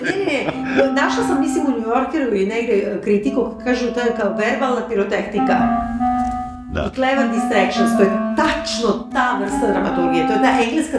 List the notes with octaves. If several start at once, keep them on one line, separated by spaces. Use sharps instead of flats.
D4
C4
C#4
A3
C4
B3
A#3
B3
A#3
B3
B3
A#3
A3
A3
B3
B3
C4
C#4
C4